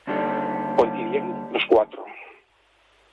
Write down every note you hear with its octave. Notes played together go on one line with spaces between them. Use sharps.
D#2 D3 D#3 G3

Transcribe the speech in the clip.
Coincidieron los cuatro